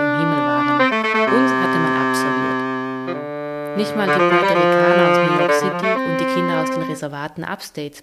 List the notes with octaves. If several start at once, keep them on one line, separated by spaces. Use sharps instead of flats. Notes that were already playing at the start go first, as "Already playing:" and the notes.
Already playing: D4
C4
A3
A3
A3
C3
F3
D3
D3
F3
F3
G3
F3
F3
D3
D3
F3
A3
C4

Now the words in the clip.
im Himmel waren. Uns hatte man abserviert. Nicht mal die Puerto Ricaner aus New York City und die Kinder aus den Reservaten Upstates